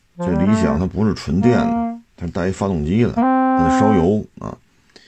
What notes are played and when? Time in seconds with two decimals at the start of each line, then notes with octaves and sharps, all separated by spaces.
0.18 F3
0.32 G3
0.47 A3
1.39 A#3
3.17 A#3
3.23 C4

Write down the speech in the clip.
这理想它不是纯电的，它是带一发动机的，它得烧油啊，